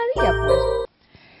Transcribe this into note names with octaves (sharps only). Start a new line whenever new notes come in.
A1 G4 E5 A#5 D6 G6
A#4 C5 C#5 B5
A#4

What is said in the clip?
a día, pues.